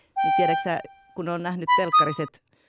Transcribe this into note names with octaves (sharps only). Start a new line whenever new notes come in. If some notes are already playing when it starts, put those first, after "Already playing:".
G5
B5
D#6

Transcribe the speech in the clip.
niin tiedätkö kun on nähnyt telkkariset